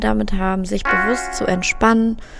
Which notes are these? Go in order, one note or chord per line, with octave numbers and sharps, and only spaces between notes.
C#4 F4 F#4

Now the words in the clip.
damit haben, sich bewusst zu entspannen